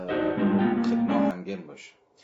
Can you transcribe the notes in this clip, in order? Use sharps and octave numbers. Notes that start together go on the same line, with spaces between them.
D4 D#4 F#4 G4 C5 D#5
G3 G#3 D4 D#4 F4 G4
A#3 B3 F4 G5
A#3
G#3 C#4 D4 G#4 D5 G#5